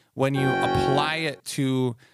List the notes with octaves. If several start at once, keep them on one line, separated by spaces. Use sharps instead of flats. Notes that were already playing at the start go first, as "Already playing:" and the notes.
F#1 C#4 F#4 G5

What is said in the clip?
when you apply it to